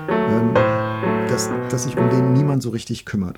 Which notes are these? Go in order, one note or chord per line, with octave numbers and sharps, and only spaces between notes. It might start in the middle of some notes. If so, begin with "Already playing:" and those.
Already playing: D#3
F#3 A3
A2 C5
F#3 A3
B2
F#3 A3